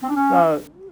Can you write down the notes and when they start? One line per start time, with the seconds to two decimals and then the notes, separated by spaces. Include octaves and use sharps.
0.03 C4
0.09 D4
0.15 C#4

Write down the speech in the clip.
那